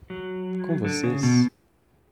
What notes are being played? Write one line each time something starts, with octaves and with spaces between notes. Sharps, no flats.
F#3
D3
C#3
B2